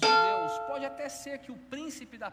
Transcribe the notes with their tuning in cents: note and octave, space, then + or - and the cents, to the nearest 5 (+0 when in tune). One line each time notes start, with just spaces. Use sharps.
A4 +0 F5 -20